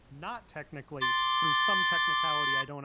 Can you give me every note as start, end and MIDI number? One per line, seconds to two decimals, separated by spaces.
1.01 2.61 84
1.01 2.61 86
1.01 2.61 93